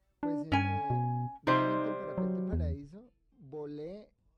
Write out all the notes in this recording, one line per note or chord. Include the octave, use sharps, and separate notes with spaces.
D4
G2 C#4 G#5
B2
C3 G3 D#4 C5
F#3
E2